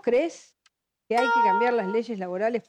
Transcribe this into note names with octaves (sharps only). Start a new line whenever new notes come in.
A#4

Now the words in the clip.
crees que hay que cambiar las leyes laborales